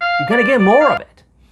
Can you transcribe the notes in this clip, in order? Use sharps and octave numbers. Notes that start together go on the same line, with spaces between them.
F5
D5
D5
D5
F5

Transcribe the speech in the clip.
You're going to get more of it